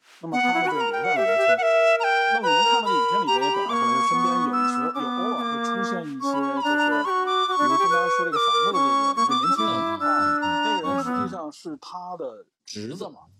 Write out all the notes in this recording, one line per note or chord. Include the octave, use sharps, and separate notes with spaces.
B3 F#5
B3
E4
F#4 B5
A#4
A#5
G5
F#5
G4 E5
A#4
G4
B4
A#4 E5 F#5
A#5
G5
B4 A#5 B5
A#4
A#4 B5
G4 A#5
A#5
B5
A#3 C#6 D6
B3
E6
E6
C#4 D6
B3
B3
A#3
C#4 C#6
B5
C#6
B5
D4 A#5
A#5
B5
G4 C#6
F#4
D6
F#4 D6
C#6
D4
E4
G4
B4
A#4 D6 E6
A#4
C#4 C#6
A#3 C#6
B3 D6
C#4 E6
E4 D6
D4 E6
A#5
C#4 C#6
E6
B3
E6